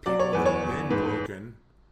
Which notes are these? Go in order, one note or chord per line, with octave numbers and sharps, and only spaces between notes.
F#3 D5
C#5
E2 B4
C#5
E2
G#2 B4